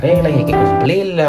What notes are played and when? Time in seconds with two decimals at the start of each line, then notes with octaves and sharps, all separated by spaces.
0.09 E3
0.31 D4
0.52 E3 G4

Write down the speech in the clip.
reglas y hay que cumplirlas.